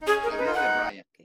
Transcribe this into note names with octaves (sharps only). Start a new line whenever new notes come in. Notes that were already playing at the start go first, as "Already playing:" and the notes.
D#4
C#4 G#4
A#4
D#4
B4
F4
D#4 F#5